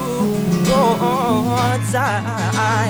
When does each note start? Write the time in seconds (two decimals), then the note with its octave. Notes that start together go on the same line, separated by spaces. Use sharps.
0.20 G#3
0.48 F3
0.74 G#3
1.02 F4
1.29 B3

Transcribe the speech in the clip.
我在。